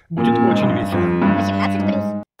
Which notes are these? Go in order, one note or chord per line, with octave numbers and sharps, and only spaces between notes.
A#2
A#2
G#2
G2
F2
G2
G#2